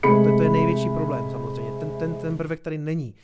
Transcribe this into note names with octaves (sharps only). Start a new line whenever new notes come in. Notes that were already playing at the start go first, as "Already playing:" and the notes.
C3 G#3 A3 G#4 B5 C#7